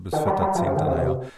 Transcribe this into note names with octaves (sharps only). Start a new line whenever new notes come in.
D#3
G3
G3
F3
C#3
D#3
C#3
C3